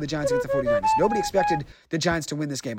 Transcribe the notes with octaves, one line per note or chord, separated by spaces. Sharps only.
C#5
B4
C#5
D5
A5
A5
G#5
G#5